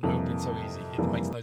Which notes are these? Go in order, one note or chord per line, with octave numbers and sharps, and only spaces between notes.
F2 C3 E3 G3 A#3
F2 C3 E3 G3 A#3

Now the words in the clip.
know, it would have been so easy. It makes no